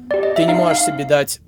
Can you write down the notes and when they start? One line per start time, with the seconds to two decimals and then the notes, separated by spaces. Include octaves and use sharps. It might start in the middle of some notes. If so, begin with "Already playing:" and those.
Already playing: B3
0.11 G4 D5
0.23 D#5
0.36 E5
0.48 D#4 F5
0.71 F5